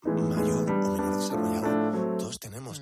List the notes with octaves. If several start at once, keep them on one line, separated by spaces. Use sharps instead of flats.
A2 E3 G#3 B3 D#4
A2 E3 G#3 B3 D#4
G3 B3 D4
G3 B3 D4
A2 F3 A3 D4
A2 F3 A3 D4
F#3 A3 C4